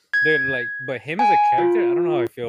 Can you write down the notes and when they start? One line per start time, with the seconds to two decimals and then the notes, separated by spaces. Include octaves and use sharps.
0.14 G#6
1.19 G#5
1.58 F4